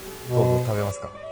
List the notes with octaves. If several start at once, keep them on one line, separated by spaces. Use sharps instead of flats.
B2